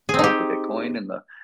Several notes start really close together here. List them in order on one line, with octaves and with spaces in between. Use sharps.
G#4 C4 D#4 G4